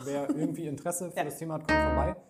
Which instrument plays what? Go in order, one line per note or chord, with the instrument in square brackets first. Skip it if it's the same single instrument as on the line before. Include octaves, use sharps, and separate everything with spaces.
[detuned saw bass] D2 [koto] D#4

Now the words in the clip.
Wer irgendwie Interesse für ja. das Thema hat, kommt vorbei.